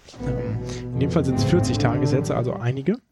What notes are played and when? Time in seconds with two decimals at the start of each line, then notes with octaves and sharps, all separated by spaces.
0.18 A1 B3
0.52 B2
0.94 F2 B2
1.31 A1 F2 G#2 C#3 A3 C4
1.73 D3
2.22 G3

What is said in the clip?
Ähm, in dem Fall sind es 40 Tagessätze, also einige.